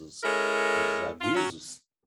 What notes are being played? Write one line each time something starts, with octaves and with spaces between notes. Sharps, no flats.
G#3 C#4 E4 A4 A#4
F4
F#3 C#4